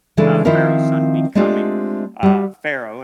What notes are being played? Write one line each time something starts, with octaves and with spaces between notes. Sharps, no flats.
C#3 E3 G#3 D4 A4
D#3 F3 C4 E4 F4 A#4
G#3 A3 C4 D4 F4 G4
G3 F#4